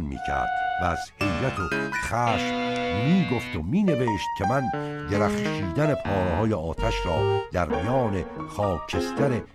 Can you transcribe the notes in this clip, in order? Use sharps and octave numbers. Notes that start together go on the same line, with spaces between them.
F5 F#5
C#2 D5 D6 E7
D#6 F6
C#3 G#3 E4 G6 D#7
B5 F#6 A6 A#6 D7
B2 B3 B4 F5
D5
A#5
G5
D3
G#3
D#3
E4
E5
D#2
F#1 A#4
G#2 G4
A#3 B3 A4 C#5 G5
D#3 C#6
D#5 A#5 D6
C4 F4 G#4
A3 B3 D4 E4 G#4 A4